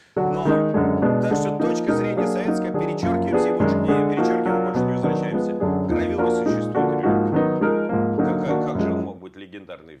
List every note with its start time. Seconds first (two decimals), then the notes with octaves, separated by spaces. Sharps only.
0.16 D3 F#3 D4 F#4
0.45 D#3 G#3 D#4
0.73 F#2 D3 G#3 D4
1.02 B2 G#3 B3 D4
1.31 D3 G#3 D4
1.60 F3 A#3 D#4
1.88 B2 G#3 D#4 A#4
2.17 F#3 A#3 D4 G#4
2.45 F#3 A#3 D#4
2.74 D#3 F#3 D4 G#4
3.03 F#2 F3 A#3 F4
3.31 F3 B3 D4 G#4
3.60 F#2 D#3 G#3 D4
3.88 D3 G#3 D4 G#4
4.17 F3 A#3 D#4 F#4
4.46 F#3 D4 F4 A#4
4.74 B2 F#3 B3
5.03 D#3 F#3 B3 D4
5.31 F3 G#3 B3
5.60 F#2 D3 F#3 D4 G#4
5.89 F2 F3 A#3 D#4
6.18 F3 A#3 D4 F#4 A#4
6.46 A#2 G#3 D#4
6.75 D3 F3 A#3 D4 F#4
7.03 G#2 F3 A#3 D#4 F#4
7.32 D#3 F#3 B3 D#4
7.60 F3 G#3 D#4 A#4
7.89 G#2 F3 A#3
8.18 D3 F#3 A#3 D#4
8.46 D#3 A#3 D4 F#4
8.75 F#2 F3 G#3